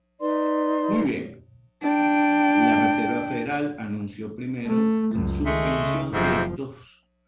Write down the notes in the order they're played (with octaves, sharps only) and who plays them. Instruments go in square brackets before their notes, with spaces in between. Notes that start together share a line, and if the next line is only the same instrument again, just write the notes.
[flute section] D#4 B4 D5 C6
[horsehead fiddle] D4 G5
[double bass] A3
C#2 F#2
[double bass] D#3 [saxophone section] G#3 A3
[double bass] C#3
[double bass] F#1 F3 [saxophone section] F2 G#2 C3